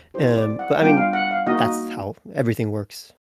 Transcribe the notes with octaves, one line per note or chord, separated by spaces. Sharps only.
C4 E4 G4 C5
D5
F#5
G3 B3 D4 F4 G5
F5
F#5
F5
A#3 D#4 F#4 D#5